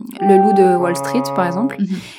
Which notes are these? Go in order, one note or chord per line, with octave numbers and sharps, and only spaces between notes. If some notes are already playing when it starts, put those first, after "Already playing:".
G4
C#3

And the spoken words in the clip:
Le Loup de Wall Street, par exemple. Mhm.